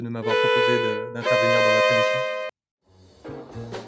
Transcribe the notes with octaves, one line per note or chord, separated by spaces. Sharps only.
A4 B4
C5 D#5